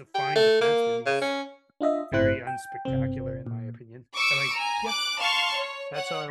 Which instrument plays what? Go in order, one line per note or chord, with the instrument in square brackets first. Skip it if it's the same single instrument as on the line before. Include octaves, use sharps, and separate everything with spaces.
[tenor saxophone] G4
A3
A#3
C#3
C#4
[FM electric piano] D4 F4 D#5 E5
G1 A2 C4 E4 C5 F#6
G5
G1 C3 C4
A#2
[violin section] C#6 D6 E6 C#7 D7
G#5 A#5
D6 F#6
F5 A5 C6 C#6 F6
C#5
C#5 F#5